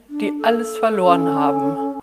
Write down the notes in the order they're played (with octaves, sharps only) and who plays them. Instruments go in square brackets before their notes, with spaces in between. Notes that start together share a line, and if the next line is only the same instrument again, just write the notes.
[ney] D4
A4
[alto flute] C#4